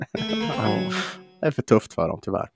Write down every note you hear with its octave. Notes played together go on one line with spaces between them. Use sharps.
A3
A3
A#3
C4
F#3